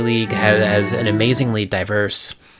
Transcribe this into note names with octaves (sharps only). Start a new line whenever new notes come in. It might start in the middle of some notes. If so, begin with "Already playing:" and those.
Already playing: A4
G2 F#3 A3 G4
F#4
D#2 D#3 G3 E4